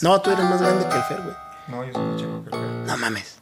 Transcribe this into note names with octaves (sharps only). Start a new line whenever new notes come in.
A3 F#4
F4 G4
E2 F#3 D5 F5
D#5 E5 F#5 G5 C6
A1
A#1 C#6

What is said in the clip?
No, tú eres más grande que el Fer, güey. No, yo soy más chico que el Fer. No mames.